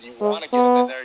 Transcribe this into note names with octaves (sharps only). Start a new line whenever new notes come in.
G#3
B3